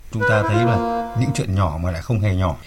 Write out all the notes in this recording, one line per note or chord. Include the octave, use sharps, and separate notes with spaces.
B4
C5
E4
F4
A#3